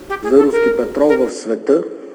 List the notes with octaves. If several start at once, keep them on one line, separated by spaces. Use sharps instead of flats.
G4
G#4
A4
A#4
A#4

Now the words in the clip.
за руски петрол в света.